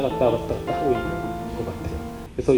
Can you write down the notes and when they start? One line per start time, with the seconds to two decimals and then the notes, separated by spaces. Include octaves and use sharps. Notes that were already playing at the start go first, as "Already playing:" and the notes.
Already playing: A3
0.10 E3 A4 A5
0.29 E3
0.49 G4
0.67 C4 F4 F5
0.87 G4
0.95 F4 F5
1.05 E3
1.23 A2
1.42 A#3
1.61 A#3
1.80 E3
1.99 A#3